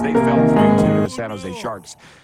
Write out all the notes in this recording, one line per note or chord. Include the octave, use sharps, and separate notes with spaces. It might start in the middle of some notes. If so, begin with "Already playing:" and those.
Already playing: A#1
C3 A#3 A#4
D#3
G#2 G#3 G#4
D#3